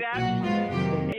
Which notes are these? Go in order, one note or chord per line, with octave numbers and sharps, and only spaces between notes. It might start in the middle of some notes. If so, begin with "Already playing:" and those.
B1 A#2 F#3 F#4
G#2 F3 G#3 B3 F4
F2 C3 D#3 F#3 A#3 G4